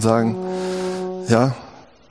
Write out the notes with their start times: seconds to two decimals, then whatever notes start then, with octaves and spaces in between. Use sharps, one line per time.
0.17 F#3